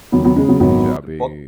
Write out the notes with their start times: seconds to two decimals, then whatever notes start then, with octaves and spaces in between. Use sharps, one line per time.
0.12 D#2 F#3 B3
0.24 F#3 B3
0.36 C#3 G#3
0.48 F#3 B3
0.60 G#1 F#3 B3